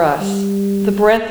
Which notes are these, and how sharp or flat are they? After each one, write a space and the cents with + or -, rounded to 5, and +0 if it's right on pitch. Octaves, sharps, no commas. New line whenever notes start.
G3 +20